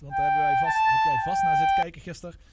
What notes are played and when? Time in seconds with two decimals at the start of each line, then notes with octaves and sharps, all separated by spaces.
0.12 G5
0.65 A5
1.18 G5